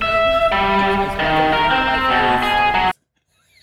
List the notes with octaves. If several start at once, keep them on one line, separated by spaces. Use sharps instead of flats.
E5
G3
D#3
A#4
C4
B2
G#4
F#3